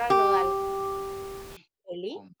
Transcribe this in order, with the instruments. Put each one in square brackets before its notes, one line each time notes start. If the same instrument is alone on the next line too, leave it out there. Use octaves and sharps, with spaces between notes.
[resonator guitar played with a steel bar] G4